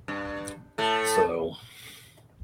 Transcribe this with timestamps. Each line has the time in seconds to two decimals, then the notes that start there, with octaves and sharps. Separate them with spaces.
0.08 G2
0.78 A2 A3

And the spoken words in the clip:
So